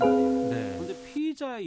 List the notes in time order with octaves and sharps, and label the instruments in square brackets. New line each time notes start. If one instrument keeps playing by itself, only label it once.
[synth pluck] C4 G#4 B4 F5